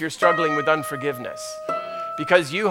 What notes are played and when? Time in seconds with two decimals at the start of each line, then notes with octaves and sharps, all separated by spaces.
0.22 D#5
1.69 E5